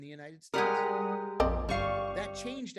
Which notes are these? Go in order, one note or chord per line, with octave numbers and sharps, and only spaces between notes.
G3 G#3 G4 A#4 F#5 D#6
A#1 F2 C4 D5 D#5
G1 G3 F5 C#6